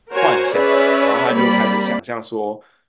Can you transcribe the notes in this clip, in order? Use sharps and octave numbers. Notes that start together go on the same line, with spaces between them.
F#4 A#4 C5 C#5 G#5
C#4 G#4 B4 C#5 D5 E5
G3 A#3 C4 D5 B5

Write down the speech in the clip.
幻想嘛，然后他就开始想象说，